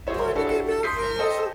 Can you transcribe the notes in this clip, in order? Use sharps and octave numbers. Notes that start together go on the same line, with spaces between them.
F#4 G#4 C5 C#5 E5
D4 E4 F#4 G4 A4
C6 D#6 G6 B6 C7
A4 C5 D#5 G5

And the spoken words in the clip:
Mas ninguém me avisa.